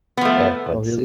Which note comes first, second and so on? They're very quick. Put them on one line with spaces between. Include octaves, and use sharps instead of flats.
B3 F3 A3